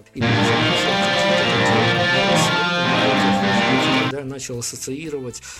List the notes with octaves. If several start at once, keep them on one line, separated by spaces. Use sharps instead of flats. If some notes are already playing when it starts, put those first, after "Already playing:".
A#2
G2
A#2
D#3
F3
G3
F3
G3
F3
A#2
G2
A#2
F3
F3
G3
F3
D#3
F3
C3
D#3
A#2
C3
G2
G2
A#2
C3
D#3
C3